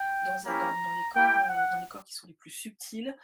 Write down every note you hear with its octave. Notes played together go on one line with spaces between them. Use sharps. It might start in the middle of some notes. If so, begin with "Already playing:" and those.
Already playing: G5
A#3 C#4 E4 G4 A#5
A#3 E4 G4 G5
F#5